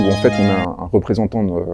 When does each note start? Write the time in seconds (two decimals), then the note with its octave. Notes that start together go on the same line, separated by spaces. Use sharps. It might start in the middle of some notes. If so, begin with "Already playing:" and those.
Already playing: G#2 G#3 D#5 G#5
0.10 D#5 G#5
0.32 F5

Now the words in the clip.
où en fait on a un, représentant